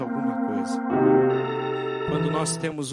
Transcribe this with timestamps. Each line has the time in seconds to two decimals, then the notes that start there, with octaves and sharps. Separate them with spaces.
0.01 A#3 C4
0.90 C3 D#3 F#4
1.30 A4 A#5
2.08 E3